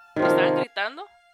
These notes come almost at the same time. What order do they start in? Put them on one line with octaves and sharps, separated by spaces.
D#3 C3 F3 A#3